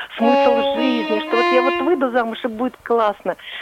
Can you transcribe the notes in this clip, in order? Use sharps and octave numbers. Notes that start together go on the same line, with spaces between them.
C#4
D#4
F4